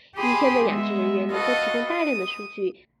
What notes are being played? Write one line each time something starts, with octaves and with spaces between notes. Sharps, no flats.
G4 G#4 B5 C6 D#6
G#3 B3 E5
F#4 A4 B4 D#5 F5
D#6